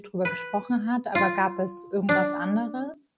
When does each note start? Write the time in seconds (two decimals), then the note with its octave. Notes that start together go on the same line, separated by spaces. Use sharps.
0.25 B4
1.15 F4
2.09 D4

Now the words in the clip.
drüber gesprochen hat, aber gab es irgendwas anderes?